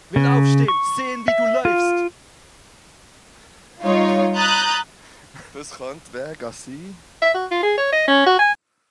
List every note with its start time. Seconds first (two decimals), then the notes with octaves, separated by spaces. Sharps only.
0.16 C#3
0.68 C#6
1.28 E5
1.65 F4
3.82 G3 D#4 F4 C#5
4.36 A#5 B5 D#6 F#6 G6 A6
7.22 E5
7.34 F#4
7.51 F4
7.63 G#4
7.78 C#5
7.93 D#5
8.08 C#4
8.26 F#4
8.39 G#5